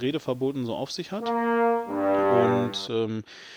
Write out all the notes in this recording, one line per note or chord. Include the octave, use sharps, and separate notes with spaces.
A#3
G2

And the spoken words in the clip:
Redeverboten so auf sich hat. Und ähm,